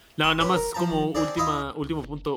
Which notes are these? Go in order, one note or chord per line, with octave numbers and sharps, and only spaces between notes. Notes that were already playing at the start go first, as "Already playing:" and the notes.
C6
C#4 G4 B4
A#4
F3 A5 A#5
C4 D4 G#4 D5
E4 F4 D#5 F5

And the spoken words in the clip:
No, nada más como última, último punto.